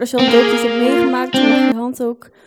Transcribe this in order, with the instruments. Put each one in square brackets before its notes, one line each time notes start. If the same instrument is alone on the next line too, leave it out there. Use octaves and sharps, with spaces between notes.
[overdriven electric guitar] C4
[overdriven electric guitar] A#3 [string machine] G#4
[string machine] F4
[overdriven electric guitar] C4 [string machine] D4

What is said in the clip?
Als je al een doopdienst hebt meegemaakt, mag je hand ook